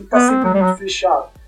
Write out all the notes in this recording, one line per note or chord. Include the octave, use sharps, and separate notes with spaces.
B3
C4
F#3
G3
F#3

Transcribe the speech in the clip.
que estar tá sempre muito fechado.